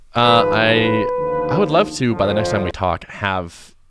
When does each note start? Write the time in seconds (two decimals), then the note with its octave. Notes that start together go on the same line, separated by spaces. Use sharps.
0.21 G#1 G#2 F3 B4
0.69 B4
1.16 D#2 D3 F3
2.10 F2 D3 F3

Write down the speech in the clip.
Uh, I I would love to by the next time we talk have